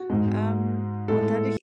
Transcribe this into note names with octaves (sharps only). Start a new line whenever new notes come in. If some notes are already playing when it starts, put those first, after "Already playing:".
Already playing: F#4
G#2 G#3
A2 G#3 A4